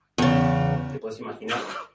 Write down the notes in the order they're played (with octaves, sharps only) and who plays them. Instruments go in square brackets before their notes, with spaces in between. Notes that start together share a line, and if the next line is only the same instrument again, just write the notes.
[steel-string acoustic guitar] E2 C#3